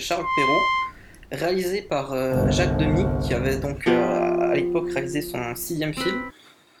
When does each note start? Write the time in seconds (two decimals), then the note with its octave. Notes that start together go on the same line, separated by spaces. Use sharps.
0.21 C6
2.32 G1 C2
3.86 F3 B3 F4 G4
5.97 C4 B4